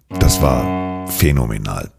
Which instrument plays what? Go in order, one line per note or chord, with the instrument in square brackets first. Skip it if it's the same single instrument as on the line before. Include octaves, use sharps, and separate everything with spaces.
[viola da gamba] F#2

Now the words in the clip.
das war phänomenal.